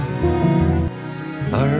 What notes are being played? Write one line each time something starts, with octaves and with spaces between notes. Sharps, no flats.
E2 F4
D3 F3 A#3 E4
E2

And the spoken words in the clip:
而